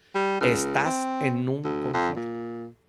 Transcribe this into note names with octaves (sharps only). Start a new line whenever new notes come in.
G3
C#2
C4
D2
F2
A#2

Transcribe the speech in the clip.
Estás en un confort.